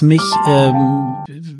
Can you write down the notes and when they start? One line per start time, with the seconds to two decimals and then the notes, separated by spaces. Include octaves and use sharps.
0.18 G3 D6 F6
0.31 A5 C6
0.39 G3
0.45 G5 A#5
0.58 D3 A5
0.66 G5
0.74 D3 F5 A5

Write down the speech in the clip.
mich, ähm,